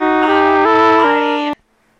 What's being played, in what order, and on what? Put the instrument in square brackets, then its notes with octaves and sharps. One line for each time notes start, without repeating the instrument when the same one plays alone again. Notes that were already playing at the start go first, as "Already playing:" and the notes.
Already playing: [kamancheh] D#4 [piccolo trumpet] F#4
[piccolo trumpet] G4
[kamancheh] E4 [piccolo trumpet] A4
[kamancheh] D4 [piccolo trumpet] A#4